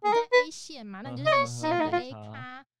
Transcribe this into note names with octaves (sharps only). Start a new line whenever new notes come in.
G#4
A#4
B4
D#5
C#5
D#4
F4
D#4
F4